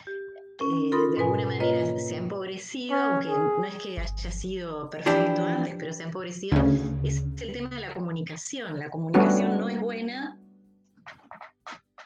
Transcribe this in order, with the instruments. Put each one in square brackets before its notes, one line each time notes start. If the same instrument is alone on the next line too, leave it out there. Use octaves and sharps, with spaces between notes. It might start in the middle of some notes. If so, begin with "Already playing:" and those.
[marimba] G4
C#4
F4 A4 A#4 B5 C6 D#6
G#2 B2 B4 G#5
A#3 F4 B4 C#5 D#5
[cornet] C#4
G#4
[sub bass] G1
[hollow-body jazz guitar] E3 F3 D4 E4 G4
[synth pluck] D2 C#3
[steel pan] G3 A3 B3 C#4 D4 F#4